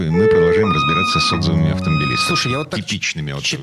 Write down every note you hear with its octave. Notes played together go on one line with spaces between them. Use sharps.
A4
D#6
F#2
D#6